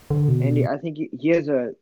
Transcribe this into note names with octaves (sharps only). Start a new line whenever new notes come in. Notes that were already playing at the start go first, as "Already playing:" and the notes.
D3
B2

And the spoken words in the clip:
and he, I think he, he has a.